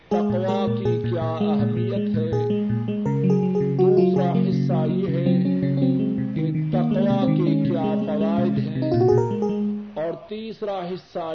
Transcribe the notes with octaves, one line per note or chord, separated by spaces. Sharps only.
G#3 G#4
A#2
G#3 A#4
A#2
A#2 G#4
A#2
A#2
G#3
A#2
A#2
G#3
A#2
A#2 G#4
G#3
A#2
G#3
C#3 A#4
F#3
G#4
F#3
G#4
C#3
F#3 F#4
F#3 F4
C#3 G#4
F#3 A#3
C#3
F#3
F#3
C#3
F#3 C4
F#3 C#4
C#3 C#4
C#4
F#3 C4
G#3
C3
D#3
D#3
D#3 A#3
G#3
A#3
C3
C4
D#3
G#3 C#4
C3
G#3
G#3
G#3
C3
C3
C3
D#4
A#2 F4
F#4
A#2 G#4
A#4
G#3
G#4
G#3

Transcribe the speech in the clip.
تقوا کی کیا اہمیت ہے۔ دوسرا حصہ یہ ہے کہ تقوا کے کیا فوائد ہیں۔ اور تیسرا حصہ